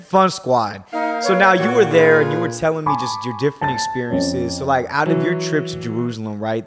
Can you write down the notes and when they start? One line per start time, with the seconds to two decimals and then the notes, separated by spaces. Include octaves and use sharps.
0.92 A#3 D#4 F5
1.23 B4 C#5
1.58 A#2 F#4 G4
1.91 D3 F4 G#4 B4
2.86 G#5 A5 B5 C#6 D6
3.61 A5 A6
4.10 F2 C#4
5.05 E3 F#3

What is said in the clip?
Fun squad. So now you were there and you were telling me just your different experiences. So like out of your trip to Jerusalem, right?